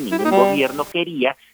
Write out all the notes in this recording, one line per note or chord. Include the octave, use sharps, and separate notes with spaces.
E4
G4
D#4
G3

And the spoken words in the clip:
ningún gobierno quería